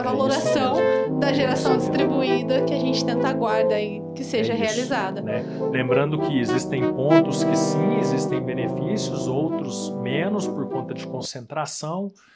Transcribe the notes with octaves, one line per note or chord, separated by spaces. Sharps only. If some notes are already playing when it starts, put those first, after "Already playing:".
Already playing: B2 A3 C4
B4 D#5
A4 C5
D#2 D#3 F#3 C4
F#4 A4
E4 G4
A2 E3 A3 C4 E4 G4
G4 B4
A4 C5
G4 B4
G2 E3 B3 A4 C5
C3 D#3 F#3 A3 C4
B4 D#5
A4 C5
D#2 D#3 F#3 G4 B4
E4 G4
D#4 F#4
D#4 F#4
C3 D#3 G3 B3 E4
E4
E2 C3 D#3 F#3 D#4 F#4
E4 G4
E4
A2 G3 B3 E4
D#4
E4
D#4 F#4
A2 E3 G3 C4 E4 G4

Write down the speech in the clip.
é valoração da é geração distribuída que a gente tenta aguarda aí que seja é isso, realizada. Né? Lembrando que existem pontos que sim existem benefícios, outros menos por conta de concentração